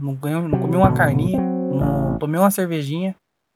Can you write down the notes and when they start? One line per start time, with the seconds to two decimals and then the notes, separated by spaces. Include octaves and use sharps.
0.53 C3 F#3
0.83 G#1 B2 D3 F#3
1.34 F#3 C4
1.81 A1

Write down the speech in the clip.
Não, ganhei, não comi uma carninha, não tomei uma cervejinha,